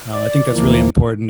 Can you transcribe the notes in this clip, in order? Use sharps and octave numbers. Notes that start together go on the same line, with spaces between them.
D5
D2 E3 F3 A#3